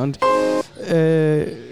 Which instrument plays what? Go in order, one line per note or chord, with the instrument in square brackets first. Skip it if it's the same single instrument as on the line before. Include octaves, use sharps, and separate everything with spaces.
[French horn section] F#3 C4 D#4 G#4 [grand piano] C5 C6